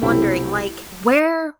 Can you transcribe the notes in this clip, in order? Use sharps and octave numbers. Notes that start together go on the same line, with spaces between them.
C2 B2 F#3 A3 C4 E4 G4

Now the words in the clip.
wondering. Like, where